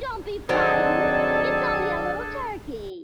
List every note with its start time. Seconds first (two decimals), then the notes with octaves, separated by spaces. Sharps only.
0.49 D#3 F#3 C4 D4 G#4 A4 D5